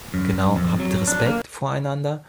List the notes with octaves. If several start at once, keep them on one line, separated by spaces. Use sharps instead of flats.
F#2
F2
F#3
D4
A#3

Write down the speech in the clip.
genau, habt Respekt voreinander.